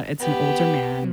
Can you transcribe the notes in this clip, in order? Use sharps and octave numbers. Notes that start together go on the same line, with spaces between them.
B3 G4